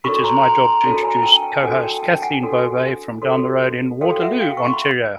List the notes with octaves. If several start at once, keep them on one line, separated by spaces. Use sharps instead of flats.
D4 F#4 A4 C#5 B5 C#6
A#5 C6
A#5 C6
A#5 C6
D4 F#4 A4 C#5 A5 B5
G#5 A#5
G5 A5
G5 A5
D4 F#4 A4 C#5 F#5 G#5
G5 A5
G5 A5
F#5 G#5
D4 F#4 A4 C#5
F#4 A4 C#5
F#4 A4 C#5 F5 G5
E5 F#5
F5 G5
C#6
C6
B5